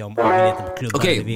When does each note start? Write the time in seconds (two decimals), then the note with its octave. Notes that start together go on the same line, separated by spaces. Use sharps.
0.18 A#2
0.23 A2
0.29 F#3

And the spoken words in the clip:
jag om ah, vi letar på klubbar Okej, eller vi...